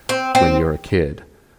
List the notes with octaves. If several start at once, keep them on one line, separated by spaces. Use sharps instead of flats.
C4
C4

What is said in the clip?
when you're a kid,